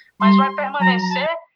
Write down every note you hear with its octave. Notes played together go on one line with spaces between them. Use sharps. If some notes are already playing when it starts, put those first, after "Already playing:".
G3 C6
F#3 A#5
A#5
A5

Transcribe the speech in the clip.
mas vai permanecer